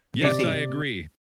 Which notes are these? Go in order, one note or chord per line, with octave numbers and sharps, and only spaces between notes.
C3 D5